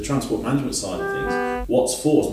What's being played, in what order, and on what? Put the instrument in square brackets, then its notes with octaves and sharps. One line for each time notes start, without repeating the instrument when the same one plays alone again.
[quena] G4
[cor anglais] B3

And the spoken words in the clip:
transport management side of things what's FORS.